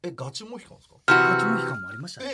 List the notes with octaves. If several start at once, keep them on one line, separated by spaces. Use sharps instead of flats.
C3 E3 F#4 F6